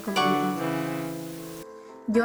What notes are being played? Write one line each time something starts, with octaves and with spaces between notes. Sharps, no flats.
D3 F#3 D5 F#5 C#6
C#3 E3